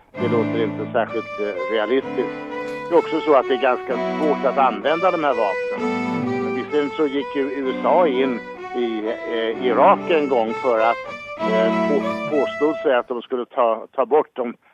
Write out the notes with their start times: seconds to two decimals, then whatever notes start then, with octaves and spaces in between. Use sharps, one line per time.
0.14 A2 E3 A3 D4 C5
1.08 D5
1.55 C5
2.02 D3 A3 C4 B4
2.49 B4
2.96 A4
3.42 F#4
3.89 F#3 B3 E4 F#4
4.83 D5
5.29 B4
5.76 A2 G3 B3 A4
6.24 G4
6.70 A4
7.17 B4
7.64 F#3 B3 D4 C5
8.11 B4
8.58 F#4
9.05 E4
9.51 C3 G3 D4 F#4
9.98 A4
10.46 A4
10.76 C5
11.07 D5
11.39 F#3 A3 E4 E5
11.70 E5
12.01 D5
12.33 E5